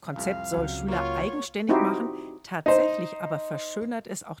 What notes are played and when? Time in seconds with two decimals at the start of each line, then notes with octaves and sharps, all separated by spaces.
0.16 C2 F2 C3 F5
0.54 C#2 F#3
0.88 A#3 F4 F#4 C#5
1.69 C4 D#4 E4 F#4 G4 C5
2.66 D#4 C5